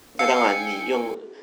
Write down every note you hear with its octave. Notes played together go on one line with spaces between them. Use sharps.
F5 G5 G#5 E6 C#7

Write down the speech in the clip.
那当然，你用